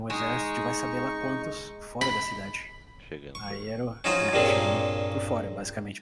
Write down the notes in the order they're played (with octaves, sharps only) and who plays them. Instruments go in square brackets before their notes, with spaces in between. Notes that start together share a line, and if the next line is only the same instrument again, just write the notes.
[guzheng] G#3 [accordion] D#4 C#6
[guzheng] B5
[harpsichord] C#6
C#4 D#4 F4 F#4 C5 C#5
G2 A#2 C#3 A#3 C4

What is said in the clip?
um exército de vai saber lá quantos fora da cidade. Chegando. por- Aí era, o- é, chegando por fora, basicamente,